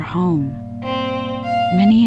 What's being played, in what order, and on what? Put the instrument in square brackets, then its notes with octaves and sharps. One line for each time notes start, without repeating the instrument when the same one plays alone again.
[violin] C4
F5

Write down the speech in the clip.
home. Many